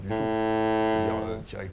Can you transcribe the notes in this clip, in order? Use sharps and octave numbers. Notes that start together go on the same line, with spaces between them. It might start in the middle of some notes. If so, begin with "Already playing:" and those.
A2